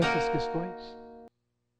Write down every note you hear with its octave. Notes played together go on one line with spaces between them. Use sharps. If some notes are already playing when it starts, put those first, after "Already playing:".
A#3 D#4 F#4 A#4